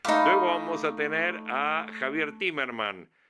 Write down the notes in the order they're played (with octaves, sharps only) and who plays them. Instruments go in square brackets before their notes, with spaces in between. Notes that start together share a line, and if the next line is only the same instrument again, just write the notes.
[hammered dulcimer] A3 B5 D6 [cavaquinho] D#4 F5